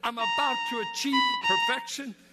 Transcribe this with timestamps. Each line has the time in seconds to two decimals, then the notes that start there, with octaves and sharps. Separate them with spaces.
0.20 A#5
1.13 B5
1.43 A#5